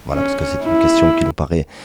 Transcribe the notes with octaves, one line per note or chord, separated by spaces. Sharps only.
C#4
E4